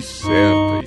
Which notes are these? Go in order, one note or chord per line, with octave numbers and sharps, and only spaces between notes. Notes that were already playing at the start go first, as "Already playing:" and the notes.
G2 D#4 C#6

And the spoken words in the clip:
certa e